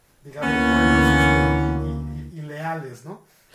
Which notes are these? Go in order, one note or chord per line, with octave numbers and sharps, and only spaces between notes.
D2 E3 A#3 B3 C#4